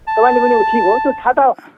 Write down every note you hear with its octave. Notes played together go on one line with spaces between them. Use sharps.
A5